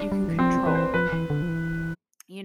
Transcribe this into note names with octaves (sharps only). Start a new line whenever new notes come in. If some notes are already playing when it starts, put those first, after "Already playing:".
Already playing: D4
G3
E3
F3 C4
E3 B4
C5
F3 B4
E3
D3
F3
E3